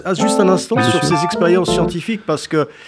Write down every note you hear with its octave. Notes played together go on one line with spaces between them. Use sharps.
A3 C4 A4 D5
C5 F#5 B5 D#6 G6 A6
F5 A5 D6
G#3 A3 A#4
A1 E3 F#3 A3 F4 A4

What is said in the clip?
juste un instant sur ces expériences scientifiques parce que